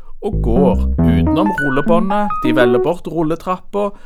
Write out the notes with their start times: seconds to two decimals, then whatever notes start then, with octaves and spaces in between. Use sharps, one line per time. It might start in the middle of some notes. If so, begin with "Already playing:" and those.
0.33 G#1
0.56 F#3
0.73 C2
0.99 E2
1.27 D#4
1.46 A5
1.58 F#6
1.86 A3
2.10 G#5
2.30 D#6
2.45 D#4
2.61 F#4